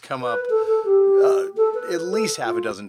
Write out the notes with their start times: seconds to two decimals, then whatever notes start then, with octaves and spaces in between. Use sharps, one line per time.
0.22 B4
0.50 A4
0.68 A4
0.85 G4
1.57 A4
1.74 B4
1.93 B4
2.11 A4
2.46 F4